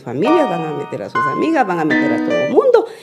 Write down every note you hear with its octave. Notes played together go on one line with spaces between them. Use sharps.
D#5 F#5 A#5 D6
C6 F#6
B3 D#4 A6 B6
D5